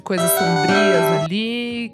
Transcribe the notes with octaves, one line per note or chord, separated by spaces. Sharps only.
G3 E5
F#5
G2
F#5
G3
E5
G2